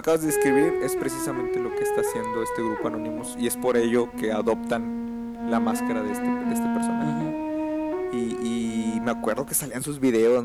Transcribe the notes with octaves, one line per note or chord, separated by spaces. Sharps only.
G#4
F#4
E4
F#4
G#4
B4
D#4
B3
A#3
A#3
B3
B3
A#3
D#4
F#4
F#4
A#3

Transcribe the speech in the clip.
acabas de describir es precisamente lo que está haciendo este grupo Anonymous y es por ello que adoptan la máscara de este, de este personaje. Y, y me acuerdo que salían sus videos,